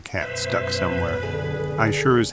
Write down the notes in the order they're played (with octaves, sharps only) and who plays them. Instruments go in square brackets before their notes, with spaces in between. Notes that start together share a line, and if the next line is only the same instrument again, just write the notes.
[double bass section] C#2 F#2 B2 [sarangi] B4 [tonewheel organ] C5 E5
[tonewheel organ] D3 [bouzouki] G#4